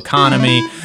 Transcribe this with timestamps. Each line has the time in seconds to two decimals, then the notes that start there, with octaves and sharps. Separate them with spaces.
0.17 F#4
0.24 D4
0.32 G3
0.40 A3
0.47 E4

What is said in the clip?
economy,